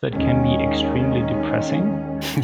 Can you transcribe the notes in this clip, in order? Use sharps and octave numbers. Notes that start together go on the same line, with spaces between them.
D#2 D#3 G#3 C#4